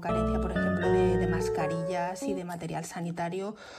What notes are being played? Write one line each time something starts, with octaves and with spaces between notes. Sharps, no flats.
B1 A3 D5 E5 E6
F#2 F#3 D#5 F#6 A6
A1 F#3 F#4 A#4 G6 A#6
A4
C#5
C#4